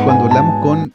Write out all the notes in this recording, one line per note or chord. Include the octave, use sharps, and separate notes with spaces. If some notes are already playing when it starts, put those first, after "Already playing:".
Already playing: G#2 G#3 B3 F#5
G#5
A5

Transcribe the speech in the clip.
cuando hablamos con